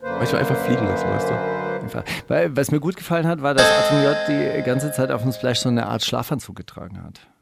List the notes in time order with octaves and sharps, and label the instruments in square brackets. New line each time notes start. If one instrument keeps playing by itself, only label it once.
[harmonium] F#2 D3 A#3 B4 C5
[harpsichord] G#3 C4 G#4 A4 C5